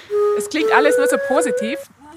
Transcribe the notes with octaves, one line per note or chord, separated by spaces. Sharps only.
G#4
A4
B4
C#5
B4
C#5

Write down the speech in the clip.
Es klingt alles nur so positiv.